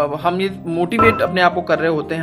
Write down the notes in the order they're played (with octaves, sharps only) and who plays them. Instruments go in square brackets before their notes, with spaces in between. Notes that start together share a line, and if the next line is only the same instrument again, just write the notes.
[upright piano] E6